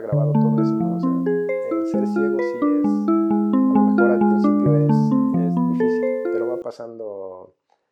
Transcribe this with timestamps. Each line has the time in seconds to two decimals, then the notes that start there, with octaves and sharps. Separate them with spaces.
0.12 D3
0.35 A3
0.58 E4
0.80 F3
1.03 C4
1.26 G#4
1.49 C5
1.71 E4
1.94 G#3
2.16 F4
2.39 B4
2.62 D4
2.84 G#3
3.08 E4
3.31 G#3
3.53 C4
3.75 G#3
3.98 F4
4.21 G#3
4.44 D4
4.66 D3
4.89 A3
5.11 C4
5.34 F3
5.57 B3
5.80 A4
6.03 C5
6.25 F4